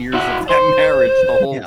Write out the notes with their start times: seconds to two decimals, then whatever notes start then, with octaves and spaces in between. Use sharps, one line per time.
0.14 E4 F#4
0.49 C5